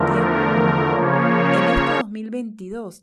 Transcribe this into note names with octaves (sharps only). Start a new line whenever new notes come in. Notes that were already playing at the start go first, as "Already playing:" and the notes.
Already playing: E2 D3 F3 A3 A#4
A#4
C#3 F3 A#3 C#5
C#5